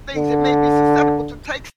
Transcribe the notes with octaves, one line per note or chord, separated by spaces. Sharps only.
D3